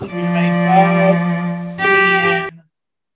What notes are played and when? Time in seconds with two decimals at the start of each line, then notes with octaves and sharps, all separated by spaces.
0.12 F3 D5
1.80 G4